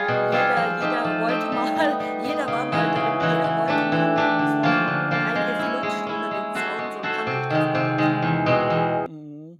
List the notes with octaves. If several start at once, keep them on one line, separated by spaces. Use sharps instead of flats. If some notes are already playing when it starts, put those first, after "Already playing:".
Already playing: G3 F4 G#4
B2
G3 C4 F4 G#4
F3
A3 C4 D#4 G4
F3
A3 C4 D#4 G4
G3
B3 D#4
G3
B3 D#4
C#3
E3 G#3 C#4 F#4
C#3
E3 G#3 C#4 F#4
E3
A3 D4 G4
E3
A3 D4 G4
D3
F3 A#3 C#4 F4
D3
F3 A#3 C#4 F4
G#3
C#4 E4
G#3
C#4 E4
G#3
C#4 F#4 A4 C5
G#3
C#4 F#4 A4 C5
C3
D#3 G#3
C3
D#3 G#3
E2
B2 G#3 C4
E2